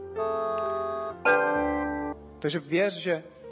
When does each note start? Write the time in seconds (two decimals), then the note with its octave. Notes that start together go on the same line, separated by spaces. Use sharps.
0.18 A3 G#4
1.25 D3 G4 B4 C5 A5 C6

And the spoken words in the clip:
Takže věř, že,